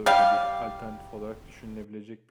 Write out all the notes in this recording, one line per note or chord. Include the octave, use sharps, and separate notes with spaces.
G3 G4 F5